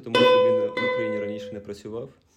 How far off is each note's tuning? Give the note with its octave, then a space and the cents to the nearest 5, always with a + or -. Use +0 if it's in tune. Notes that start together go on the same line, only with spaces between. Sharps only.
B4 +35
B4 +40